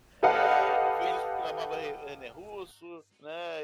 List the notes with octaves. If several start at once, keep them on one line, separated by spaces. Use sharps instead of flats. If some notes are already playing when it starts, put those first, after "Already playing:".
G4 A4 B4 D#5 F5 F#5